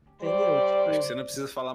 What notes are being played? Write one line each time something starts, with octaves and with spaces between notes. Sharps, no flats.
G3 C5 D5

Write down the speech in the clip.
Entendeu? Tipo. Acho que você não precisa falar